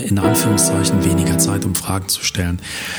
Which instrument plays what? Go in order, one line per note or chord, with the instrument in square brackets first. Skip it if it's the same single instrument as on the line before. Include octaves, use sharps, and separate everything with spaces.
[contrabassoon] C2 [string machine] E3 [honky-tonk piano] B3 E4 A#4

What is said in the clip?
in Anführungszeichen weniger Zeit, um Fragen zu stellen.